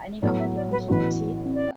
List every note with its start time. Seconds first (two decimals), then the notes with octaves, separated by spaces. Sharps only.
0.22 A2 F#3 B3 D5
0.39 E5
0.56 D5
0.72 B4
0.88 A1 A2 E3 B3 F#4 B4
1.54 D5